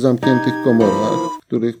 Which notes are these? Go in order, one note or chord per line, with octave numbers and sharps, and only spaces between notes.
D#4 G4 G#6
E3 F3 A#3 B5